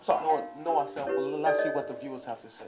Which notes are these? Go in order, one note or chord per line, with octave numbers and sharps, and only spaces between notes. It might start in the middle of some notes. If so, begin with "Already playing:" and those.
A5 B5
D#4 F#4 A#4 C#5 F5 G5
D4 G4 A#4 C#5
E4 G4 B4 C#5
D#4 F#4 A4 D5
C#5 D#5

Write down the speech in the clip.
Sorry." No, no, I said, well, let's see what the viewers have to say.